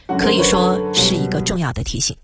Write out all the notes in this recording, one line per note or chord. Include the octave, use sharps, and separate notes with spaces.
F#2 D3 F#3 F#4
A#4 C5
B4 C#5
A4 B4
C2 B2 F#3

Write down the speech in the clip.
可以说是一个重要的提醒。